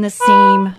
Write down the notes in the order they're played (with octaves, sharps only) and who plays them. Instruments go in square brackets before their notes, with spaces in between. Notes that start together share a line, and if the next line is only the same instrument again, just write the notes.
[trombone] B4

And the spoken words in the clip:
the same